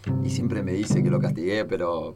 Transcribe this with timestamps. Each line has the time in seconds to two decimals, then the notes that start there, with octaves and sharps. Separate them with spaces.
0.06 G1 C3
0.90 B2 D3 G3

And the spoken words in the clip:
Y siempre me dice que lo castigué, pero...